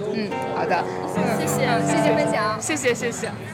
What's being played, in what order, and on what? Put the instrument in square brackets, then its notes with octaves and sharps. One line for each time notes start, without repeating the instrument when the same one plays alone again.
[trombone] F#2 [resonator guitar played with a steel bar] C4 A#4
[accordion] G2 [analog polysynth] D3 F#3 G#3
[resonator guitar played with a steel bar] E2 A3 [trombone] A4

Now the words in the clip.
嗯，好的，嗯，谢谢，谢谢分享，谢谢谢谢，